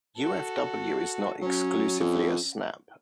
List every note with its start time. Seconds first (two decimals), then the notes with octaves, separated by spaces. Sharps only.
0.17 F#4 A4
1.42 F#3 C#4
2.01 F2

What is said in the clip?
UFW is not exclusively a snap.